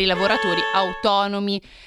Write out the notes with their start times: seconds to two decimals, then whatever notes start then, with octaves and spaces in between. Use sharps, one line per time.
0.14 A4 C#5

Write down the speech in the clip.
i lavoratori autonomi